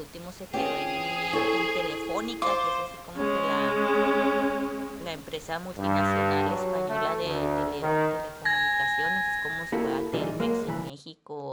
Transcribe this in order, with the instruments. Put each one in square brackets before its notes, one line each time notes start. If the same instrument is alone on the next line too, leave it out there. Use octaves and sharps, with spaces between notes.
[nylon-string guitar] C4 C#4 F4 [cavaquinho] G4 [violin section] G#4
[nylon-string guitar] E4 A4 C5 [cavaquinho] C#5
[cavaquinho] F4 [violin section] C5 [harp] D6
[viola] G#3 C#4
[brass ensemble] G2
F#3
A3
D2
D#3
[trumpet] G#5 [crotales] G#6 A#6
[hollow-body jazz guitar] A#3 E4 F#4 G4 A4
A#2 E3 G3 D#4 F4 G#4
F#3 G#3 A#3 F5
C2 E3 B5